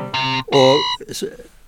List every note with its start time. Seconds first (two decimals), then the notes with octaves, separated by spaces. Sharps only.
0.14 C3
0.54 A#5 B5